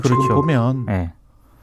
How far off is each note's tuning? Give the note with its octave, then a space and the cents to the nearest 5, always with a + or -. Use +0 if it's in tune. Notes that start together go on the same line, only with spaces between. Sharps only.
F#4 +20